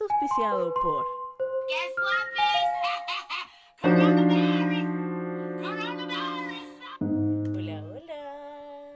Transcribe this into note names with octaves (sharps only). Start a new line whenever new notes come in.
G#5
C6
B4
C6
C5
F6
A#6
G#5
F5
F3 D4 D#4 F#4 C5
G#2